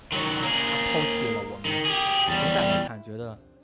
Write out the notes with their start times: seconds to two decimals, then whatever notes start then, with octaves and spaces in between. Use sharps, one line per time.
0.12 D#3 F#3
0.43 A#3 G#4
1.65 D#3
1.85 G4 G#4
2.28 E2 G3